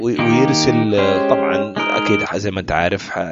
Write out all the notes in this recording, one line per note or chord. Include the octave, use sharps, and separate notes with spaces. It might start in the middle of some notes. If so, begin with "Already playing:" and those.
D#3 A#3 D#4 G4
G#3 C#4 G4 C5
G#3 D#4 A#4 D#5